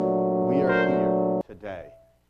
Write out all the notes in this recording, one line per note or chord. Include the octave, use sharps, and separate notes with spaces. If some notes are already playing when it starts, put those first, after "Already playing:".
Already playing: A#2 F#3 A3 D4
A#4 C5